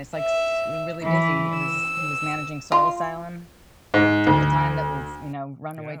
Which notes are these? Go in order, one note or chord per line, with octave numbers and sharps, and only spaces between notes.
E5
E3
E6
F4
G#2
D2